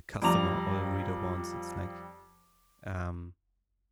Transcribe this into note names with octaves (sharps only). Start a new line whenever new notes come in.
F2 G3 D5 A#5 F7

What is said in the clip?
customer or the reader wants. It's like um,